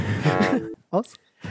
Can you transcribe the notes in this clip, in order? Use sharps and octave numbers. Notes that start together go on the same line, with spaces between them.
F#2 E4 A4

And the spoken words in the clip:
aus,